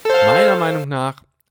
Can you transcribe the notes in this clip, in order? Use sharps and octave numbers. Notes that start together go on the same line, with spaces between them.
A4 C5 F5